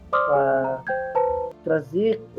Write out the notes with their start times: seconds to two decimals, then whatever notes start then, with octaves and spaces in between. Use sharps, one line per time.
0.13 C5 D5 C6 D6 D#6 F6
0.33 G#4 G#5
0.64 A#5
0.87 C5 G5 G6 G#6
1.15 B4 C5 A5 A#5